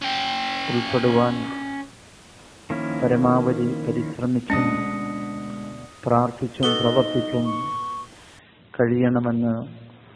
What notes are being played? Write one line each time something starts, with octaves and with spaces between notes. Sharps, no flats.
C#4 G5
D#3 F3 A#3 C#4 E4
D2 B2 G#3 C#4 D4 D#6 A#6 C#7
B3 D#4 F#4 A4 D#5 G7
C#6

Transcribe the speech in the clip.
ഉൾപ്പെടുവാൻ പരമാവധി പരിശ്രമിച്ചും പ്രാർത്ഥിച്ചും പ്രവർത്തിച്ചും കഴിയണമെന്ന്